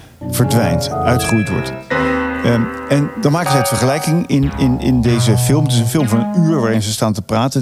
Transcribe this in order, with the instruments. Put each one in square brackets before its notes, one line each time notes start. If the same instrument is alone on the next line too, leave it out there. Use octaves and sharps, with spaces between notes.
[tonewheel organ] F#2 B2 D4 [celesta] D#4
[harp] C#3 [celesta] D5 G#5
[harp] A#3 B3
[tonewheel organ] F2 E3 A3 [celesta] E5 F#5 D#6
[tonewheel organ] E6 [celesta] G#6 D7
[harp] C2 D#6 A#6
[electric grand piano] D#2 C4 B4 C5 A#6
C#5 F#5 G5 A#5 D6 D#6
[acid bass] C#2
B2
G#3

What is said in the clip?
verdwijnt, uitgegroeid wordt. Um, en dan maken ze het vergelijking in, in, in deze film. Het is een film van een uur waarin ze staan te praten.